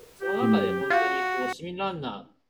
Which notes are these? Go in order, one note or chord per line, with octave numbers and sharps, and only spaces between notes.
G4
F4 F#4